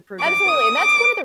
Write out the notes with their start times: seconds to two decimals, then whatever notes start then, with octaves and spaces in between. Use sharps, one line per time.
0.20 D6
0.48 D#6
0.76 D6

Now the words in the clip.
prevent absolutely and that's one of the